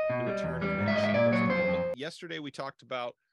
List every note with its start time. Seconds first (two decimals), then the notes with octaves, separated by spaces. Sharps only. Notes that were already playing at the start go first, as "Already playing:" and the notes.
Already playing: D#5
0.10 B2
0.27 G3
0.44 E2
0.62 G3
0.80 G#2
0.88 E5
0.96 G#2 D#5
1.04 E5
1.14 A#2 D5
1.32 F#3 C#5
1.49 F2 C5
1.67 F2